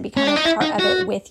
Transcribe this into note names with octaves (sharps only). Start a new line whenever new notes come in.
C#4
D4
D#4
E4
D#4
F#4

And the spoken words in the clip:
become a part of it with